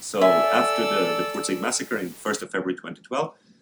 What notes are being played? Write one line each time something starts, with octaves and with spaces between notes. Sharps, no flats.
A4 D5 E5 G#5 E6